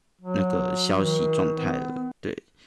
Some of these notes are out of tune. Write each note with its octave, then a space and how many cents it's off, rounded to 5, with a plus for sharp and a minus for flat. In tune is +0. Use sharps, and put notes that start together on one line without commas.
F#3 -20
D#3 +40
B3 +35